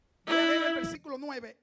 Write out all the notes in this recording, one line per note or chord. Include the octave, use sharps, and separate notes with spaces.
E4